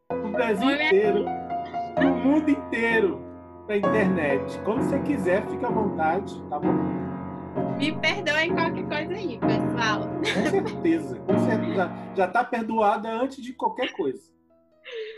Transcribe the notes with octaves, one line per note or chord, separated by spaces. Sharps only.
F2 F3 B4
D#5
F5
F#5
F2 F3 F5
F#5
F5
F5
F2 F3 D#5
F2 F3
F#1 F2 D#3 F#3 C#5
B4
F#1 F2 D#3 F#3
F#4
F#4
F#1 F2 D#3 F#3 F4
F#1 F2 D#3 F#3
F1 D#2 C#3 F#3 D#4
F1 D#2 C#3 F#3
F1 D#2 C#3 F#3 D#4
D#4
F4
F1 D#2 C#3 F#3 F4
A#1 A#2 F#3 D#4